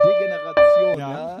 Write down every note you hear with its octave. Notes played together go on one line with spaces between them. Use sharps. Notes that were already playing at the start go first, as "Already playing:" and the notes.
Already playing: D5
D5